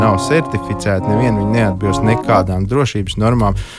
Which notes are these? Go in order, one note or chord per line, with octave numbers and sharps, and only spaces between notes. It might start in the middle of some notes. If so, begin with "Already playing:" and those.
Already playing: C#4 F4
C3
F3
C#3 C4 D#4
F#3
C#3 C#4 F4
D#4 F#4
F#3 A#3 C#4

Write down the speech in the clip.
nav certificēta, neviena viņa neatbilst nekādām drošības normām.